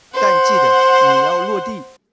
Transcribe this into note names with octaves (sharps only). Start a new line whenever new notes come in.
C5 F#5